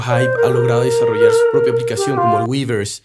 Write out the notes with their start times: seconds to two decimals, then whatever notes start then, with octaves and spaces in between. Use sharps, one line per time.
0.10 D5
0.13 C5
0.37 A#4
0.46 G4
0.55 A#4
1.96 G4
2.17 F4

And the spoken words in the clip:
Hype ha logrado desarrollar su propia aplicación como el Weavers.